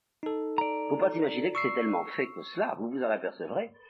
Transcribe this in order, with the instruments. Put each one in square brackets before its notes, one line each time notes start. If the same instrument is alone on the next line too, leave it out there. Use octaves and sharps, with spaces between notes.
[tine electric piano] D#4 A4
[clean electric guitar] D5 A#5
[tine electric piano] C#6 E6 C7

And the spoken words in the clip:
Faut pas s'imaginer que c'est tellement fait que cela, vous vous en apercevrez,